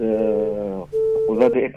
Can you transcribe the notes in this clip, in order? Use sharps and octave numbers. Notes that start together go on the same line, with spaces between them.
A4
A#4
A4
A4
A#4